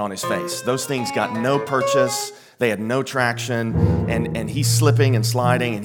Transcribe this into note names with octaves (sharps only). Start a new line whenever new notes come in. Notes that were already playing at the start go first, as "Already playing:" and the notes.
F3
C5
A#4
C#4
B3
E3
A2
F5
C#5
G#4
A#2
E2 G#2 D3 E3 F3 A#3
D#2
A#2
A#2 E3